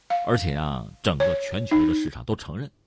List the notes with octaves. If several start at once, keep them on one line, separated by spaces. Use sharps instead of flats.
F5
C#5
D#4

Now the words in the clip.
而且让整个全球的市场都承认。